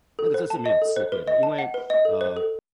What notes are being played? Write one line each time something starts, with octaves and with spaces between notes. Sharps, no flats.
A4
C5
A5
D#5
A4
C5
B4
D#5
A5
F#5
B4
D#5
A4
C5
A4